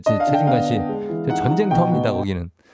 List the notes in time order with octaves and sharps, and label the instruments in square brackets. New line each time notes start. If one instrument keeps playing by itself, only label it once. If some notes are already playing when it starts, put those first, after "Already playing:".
[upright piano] D4 [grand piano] D#5
[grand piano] F5
[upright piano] D3
[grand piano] G5
[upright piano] B3 [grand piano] F5
[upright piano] D4
G#3
E3
[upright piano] D#4 [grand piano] F#5
[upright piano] D#4
[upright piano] B2 [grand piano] G5
[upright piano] B2